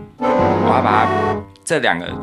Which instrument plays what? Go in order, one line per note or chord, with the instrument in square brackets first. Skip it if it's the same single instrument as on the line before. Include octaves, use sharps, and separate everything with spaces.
[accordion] A#2 C#3 A4 [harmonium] B3 C4 D4
[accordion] F3 F#3 G#3
[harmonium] E3 A#3 C4
B3
[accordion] A3 F#4
[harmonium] G#3